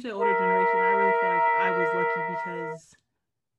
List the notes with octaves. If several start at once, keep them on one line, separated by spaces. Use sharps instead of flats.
A#4 E5